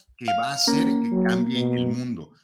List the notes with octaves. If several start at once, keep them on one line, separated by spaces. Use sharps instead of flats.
F5
A#3 C#4
F#3
B2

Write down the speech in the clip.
que va a hacer que cambie el mundo.